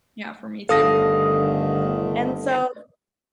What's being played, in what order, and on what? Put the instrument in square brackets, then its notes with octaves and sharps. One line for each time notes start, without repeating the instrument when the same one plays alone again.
[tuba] G1 [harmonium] D3 D#3 A3 [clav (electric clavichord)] A4 [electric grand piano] F5 D#6 A#6